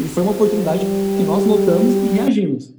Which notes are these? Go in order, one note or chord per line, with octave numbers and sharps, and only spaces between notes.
F3
G3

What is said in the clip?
E foi uma oportunidade que nós notamos e reagimos.